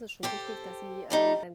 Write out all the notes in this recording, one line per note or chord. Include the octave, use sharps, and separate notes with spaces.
G4 A4 C5
G3 A3 D#4